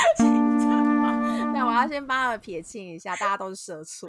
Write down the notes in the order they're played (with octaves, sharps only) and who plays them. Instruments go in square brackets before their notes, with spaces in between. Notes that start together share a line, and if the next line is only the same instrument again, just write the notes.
[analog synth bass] A#3 [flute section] D4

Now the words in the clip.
行政法，对，我要先帮他们撇清一下，大家都是社畜。